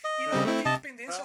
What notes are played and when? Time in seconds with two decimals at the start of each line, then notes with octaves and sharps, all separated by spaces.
0.04 D#5
0.32 C#3 G3 C4
0.45 A3 C4 E4
0.65 C3 D#5 A5